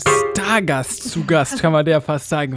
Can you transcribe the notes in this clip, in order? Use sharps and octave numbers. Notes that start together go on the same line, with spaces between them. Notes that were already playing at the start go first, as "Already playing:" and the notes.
F4 G4 G#4 C5 C#5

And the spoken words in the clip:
Stargast zu Gast, kann man der fast sagen.